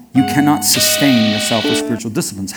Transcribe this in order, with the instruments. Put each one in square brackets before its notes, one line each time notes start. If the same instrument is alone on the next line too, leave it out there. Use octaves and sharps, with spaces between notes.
[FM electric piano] G2 G#3 [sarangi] F#5
[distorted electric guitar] F#4 G4 [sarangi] D#5
[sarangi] A3 [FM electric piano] D4 A4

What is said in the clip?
You cannot sustain yourself with spiritual disciplines.